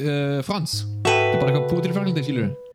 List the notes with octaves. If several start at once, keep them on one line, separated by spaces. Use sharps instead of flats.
G#2
F#4 A4 B4 E5 G5
C#3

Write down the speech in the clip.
uh, France þetta er bara eitthvað búið til í Fraklandi skilur